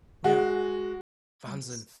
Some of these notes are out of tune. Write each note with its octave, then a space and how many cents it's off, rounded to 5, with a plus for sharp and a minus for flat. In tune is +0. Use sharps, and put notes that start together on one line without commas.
G#3 +0 F#4 +0